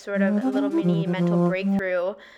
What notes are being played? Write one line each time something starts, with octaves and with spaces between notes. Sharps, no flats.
G3
G#3
C4
C4
C#4
E4
F3
E3
F3
F3
G3